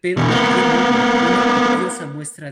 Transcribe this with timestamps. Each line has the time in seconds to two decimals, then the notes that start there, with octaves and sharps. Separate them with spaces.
0.17 E2 B2
0.30 A#3 B3